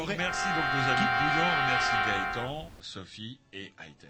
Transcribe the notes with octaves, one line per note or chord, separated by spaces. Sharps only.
G#3 A3 C4 F#4 F5 G5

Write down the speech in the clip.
devraient... remercie donc nos amis de Bouillon, on remercie Gaëtan, Sophie et Aïté.